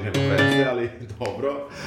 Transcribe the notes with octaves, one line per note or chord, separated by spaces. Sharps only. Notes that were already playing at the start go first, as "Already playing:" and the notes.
C#3 C#5
C#3 D5
D5